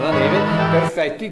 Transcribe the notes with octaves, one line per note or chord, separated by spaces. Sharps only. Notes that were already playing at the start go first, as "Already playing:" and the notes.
Already playing: D#3
G#2 B4 C#5
A4 B4
E3
G4 A4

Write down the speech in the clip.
la neve, perfetti